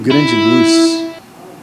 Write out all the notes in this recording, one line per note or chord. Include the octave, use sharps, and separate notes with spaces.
E4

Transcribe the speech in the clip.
grande luz.